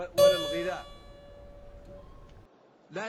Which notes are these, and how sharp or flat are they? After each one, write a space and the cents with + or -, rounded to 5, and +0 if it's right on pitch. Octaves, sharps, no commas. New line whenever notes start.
D5 -45